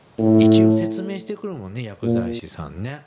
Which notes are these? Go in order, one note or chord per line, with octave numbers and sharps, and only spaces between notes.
A2
A#2